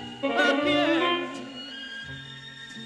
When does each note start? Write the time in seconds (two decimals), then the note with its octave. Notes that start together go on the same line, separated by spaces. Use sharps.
0.23 C#4
0.29 A#3
0.38 D4
0.43 A#3
0.47 C#4
0.57 D4
0.86 E4
1.00 F4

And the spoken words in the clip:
a quién,